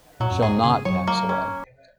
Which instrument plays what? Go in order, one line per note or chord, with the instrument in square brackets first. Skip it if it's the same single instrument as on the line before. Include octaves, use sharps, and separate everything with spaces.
[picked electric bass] A#2 [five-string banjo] F#3
[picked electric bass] F#2
[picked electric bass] G#2 [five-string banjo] G#4
[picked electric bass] G#2
[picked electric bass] C#3 [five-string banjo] G#4
[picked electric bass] F#3 [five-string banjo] C#5
[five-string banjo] A#3
C#4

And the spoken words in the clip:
Shall not pass away.